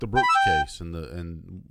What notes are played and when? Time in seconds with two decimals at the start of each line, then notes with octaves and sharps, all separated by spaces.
0.16 G5
0.23 B5
0.29 E6
0.35 G5